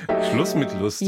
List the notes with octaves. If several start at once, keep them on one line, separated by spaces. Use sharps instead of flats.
F#3 A3 D#4 G4 E5